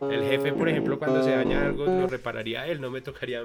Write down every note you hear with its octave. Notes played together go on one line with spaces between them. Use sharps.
C#3
A1
C3
G1
F#3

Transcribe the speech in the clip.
El jefe, por ejemplo, cuando se daña algo, lo repararía él, no me tocaría a